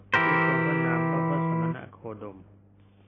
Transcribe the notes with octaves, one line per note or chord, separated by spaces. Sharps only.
E3 E4 G4 A#4 C5